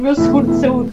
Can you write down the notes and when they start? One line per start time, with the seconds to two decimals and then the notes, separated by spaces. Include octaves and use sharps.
0.17 E2 B2 A3 E4
0.47 E4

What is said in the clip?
meu seguro de saúde,